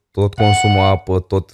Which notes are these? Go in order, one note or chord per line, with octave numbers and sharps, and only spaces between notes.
F#5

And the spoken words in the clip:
tot consumă apă, tot